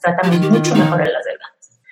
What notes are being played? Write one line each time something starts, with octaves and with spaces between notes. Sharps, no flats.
G4
D#3 F4
G4
F4
F4
D#4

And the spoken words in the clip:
Tratamos mucho mejor a las delgadas.